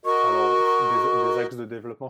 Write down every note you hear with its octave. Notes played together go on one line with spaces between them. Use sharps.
F#4 A#4 D#5 C#6